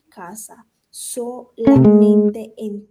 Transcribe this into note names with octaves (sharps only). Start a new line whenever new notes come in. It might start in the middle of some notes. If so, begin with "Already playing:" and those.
C#4
C3
G#3